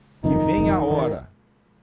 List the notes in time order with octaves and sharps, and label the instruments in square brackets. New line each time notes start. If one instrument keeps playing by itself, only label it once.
[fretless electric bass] F#1 F2 D#3 [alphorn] D#4
[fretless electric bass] F#1 F2 D#3
D#3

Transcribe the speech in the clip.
que vem a hora,